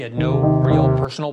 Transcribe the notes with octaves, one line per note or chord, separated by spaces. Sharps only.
D#2 C3
D#3
D#2